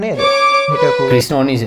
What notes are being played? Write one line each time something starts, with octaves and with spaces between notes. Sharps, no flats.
C#5 D6
B4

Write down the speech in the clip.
නේද හිටපු ක්‍රිස්නෝනිස්